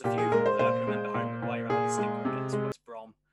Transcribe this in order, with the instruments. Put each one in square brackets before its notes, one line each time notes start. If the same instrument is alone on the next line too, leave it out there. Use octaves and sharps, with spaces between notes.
[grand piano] A#2 G4
G#4
G#3 A#4
C5
A#2 C5
G#3
A#2
A#2
A#2 G#4
G#3
C3
G#3